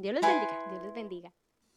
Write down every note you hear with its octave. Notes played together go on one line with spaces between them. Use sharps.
E4 B4 G#5 C6